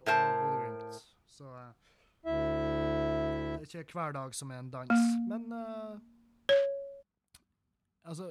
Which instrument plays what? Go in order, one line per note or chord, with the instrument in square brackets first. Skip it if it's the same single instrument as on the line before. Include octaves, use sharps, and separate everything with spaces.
[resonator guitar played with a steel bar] A2 A#4 C5 A5
[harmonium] D2 E4 E5
[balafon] A#3
C#5